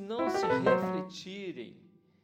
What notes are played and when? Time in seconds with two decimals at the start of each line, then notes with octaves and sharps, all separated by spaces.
0.19 E4
0.26 F#4
0.34 G4
0.43 A4
0.50 C3 B4
0.66 F#3 C5
0.82 F#3